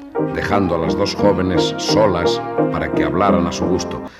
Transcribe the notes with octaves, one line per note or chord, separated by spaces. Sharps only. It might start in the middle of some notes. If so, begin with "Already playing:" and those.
D#3 C4 G4 A#4
A#2 A#3 G4
G2 F3 D#4 A#4
D#3 G3 A#3
D#3 C4 F4 A#4
D#3 C4 G4 A#4
A#2 A#3 F4 A#4
D#3 C4 F4 A#4
C3 F3 D#4 A#4
G2 G3 C4
F2 F3 C4 G4